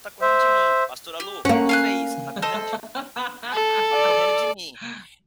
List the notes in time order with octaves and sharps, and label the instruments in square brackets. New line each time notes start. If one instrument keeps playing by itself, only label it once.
[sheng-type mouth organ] C5 E5
[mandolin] G4
[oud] A#3 C#4 [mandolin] F#5
[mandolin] F5 G#5 F#6
A4 C5 D#5
[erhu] A4
[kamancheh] D5